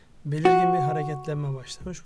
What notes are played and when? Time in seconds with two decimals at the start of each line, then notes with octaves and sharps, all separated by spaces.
0.45 F#4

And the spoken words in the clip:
belirgin bir hareketlenme başlamış.